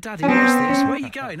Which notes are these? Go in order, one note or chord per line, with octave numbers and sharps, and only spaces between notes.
C#4
B3 C4
C#4